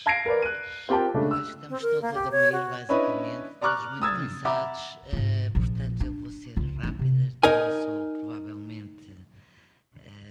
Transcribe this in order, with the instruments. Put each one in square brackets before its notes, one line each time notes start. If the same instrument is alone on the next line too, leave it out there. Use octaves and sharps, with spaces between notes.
[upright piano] F5 A5 G#6 A#6 C7 D7
A#4 B4 D5
F#6 D#7
C4 F4 G4 A#4 G5 A5
C#3 G#3 A3 D4
E6
[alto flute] C4
A#4
A#3
G4
C#5
F#4
[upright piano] C#4 D4 E4 B4 C#5 D#5
D5 A#5 C#6 D6 F6 F#6
D#6 E6 G#6 A6
E5 F#5 A#5 B5 D6
[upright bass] G#2 F4
A#1 F3
D4
C#2 F4
C#4 E4
C3
[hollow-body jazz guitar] D#4 A#4 G#5